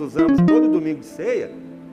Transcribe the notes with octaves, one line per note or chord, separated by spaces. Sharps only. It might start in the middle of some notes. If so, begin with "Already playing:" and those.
E4
C#4
F3
D#4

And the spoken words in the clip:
usamos todo domingo de ceia,